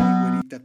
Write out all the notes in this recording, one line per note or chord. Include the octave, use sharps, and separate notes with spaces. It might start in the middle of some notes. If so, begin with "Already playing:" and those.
Already playing: B2 F#3 B3